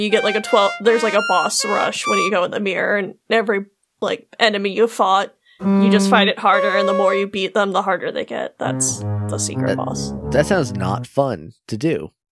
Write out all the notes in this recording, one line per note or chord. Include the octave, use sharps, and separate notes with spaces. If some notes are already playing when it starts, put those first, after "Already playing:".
G5
F5
D#4
F6
C#5
D6
G3
C#5
C3
G#2
C3
C#2
D2
B2